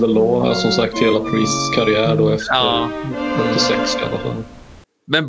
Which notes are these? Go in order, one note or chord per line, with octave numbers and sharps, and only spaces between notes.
F#3
F5
A#3 E4 C#5 D#5 C6
C#3 D6
D#3
D#4 G4
A3 B3 D4 C5 D5 F5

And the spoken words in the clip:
the Law, som sagt hela Priests karriär då efter ja. mm. 76 i alla fall. Men